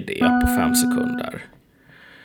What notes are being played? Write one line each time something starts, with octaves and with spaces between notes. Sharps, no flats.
B3 F#6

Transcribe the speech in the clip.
det på fem sekunder.